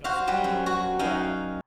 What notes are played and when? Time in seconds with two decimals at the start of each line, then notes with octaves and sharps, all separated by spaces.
0.04 F#4 C5 F5
0.27 F#3 G3
0.44 F#2
0.66 F#4
0.99 F#2 D#4 F5